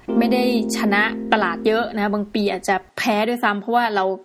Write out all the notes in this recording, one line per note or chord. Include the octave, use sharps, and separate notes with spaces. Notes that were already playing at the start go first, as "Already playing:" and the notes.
A3 C4 F4 G4 A#4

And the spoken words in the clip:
ไม่ได้ชนะตลาดเยอะนะบางปีอาจจะแพ้ด้วยซ้ำเพราะว่าเรา